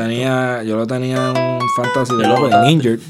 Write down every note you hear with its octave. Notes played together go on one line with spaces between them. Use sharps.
D5
E4
C#6
B4
D#6
G5
C6
F5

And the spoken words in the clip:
tenía, yo lo tenía en un fantasy, Pues en injured.